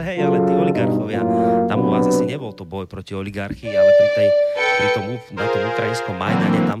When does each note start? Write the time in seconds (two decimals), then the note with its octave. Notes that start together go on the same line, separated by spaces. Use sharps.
0.17 C#3 F#3 F4 A4
0.73 G2 B2 D#4
1.12 F#2 A2 A#3 C#4 F4
1.73 C3 F#3 B3 D4 B4
3.68 D5
4.57 A4 B4 G5 C#7
5.36 F4 G#4 A#4 C5
6.25 D3 E3 F#3 A#3 C4